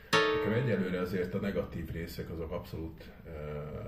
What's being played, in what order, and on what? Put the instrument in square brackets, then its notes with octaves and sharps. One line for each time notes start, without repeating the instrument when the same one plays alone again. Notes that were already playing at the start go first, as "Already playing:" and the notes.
[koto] D#4 A4 A#4 C#5 D5 E5